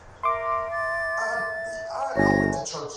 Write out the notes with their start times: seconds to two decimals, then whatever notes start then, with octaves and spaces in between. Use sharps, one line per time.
0.23 A#4 E5 C6 D6
0.71 A6
2.17 G1 C#5 G#5 A#6